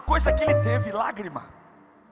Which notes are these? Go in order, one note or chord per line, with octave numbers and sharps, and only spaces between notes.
B1
D#5
G#2 D5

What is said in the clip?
coisa que ele teve: lágrima.